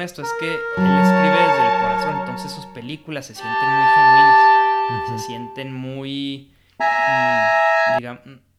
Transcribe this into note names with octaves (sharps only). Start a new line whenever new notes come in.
A#4
F#3 C#5 A5
G4 A5
E5 G#5 A#5